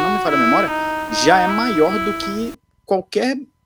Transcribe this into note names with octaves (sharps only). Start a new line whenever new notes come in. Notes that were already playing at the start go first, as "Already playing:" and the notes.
Already playing: F#4
E4
D#4
D#4
E4
E4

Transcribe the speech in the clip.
não me falha a memória, já é maior do que qualquer